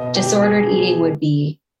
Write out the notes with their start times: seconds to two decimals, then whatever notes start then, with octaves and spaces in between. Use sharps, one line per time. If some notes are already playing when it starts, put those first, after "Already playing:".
Already playing: B2 D#5
0.15 G4
0.42 G#4
0.69 B2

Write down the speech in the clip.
Disordered eating would be